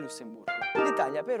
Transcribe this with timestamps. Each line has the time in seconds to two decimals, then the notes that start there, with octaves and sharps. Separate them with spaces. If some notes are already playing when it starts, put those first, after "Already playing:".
Already playing: D#4 A#4
0.48 F5
0.61 G5
0.75 D#4 G4 A#4 A5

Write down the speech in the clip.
Lussemburgo. L'Italia per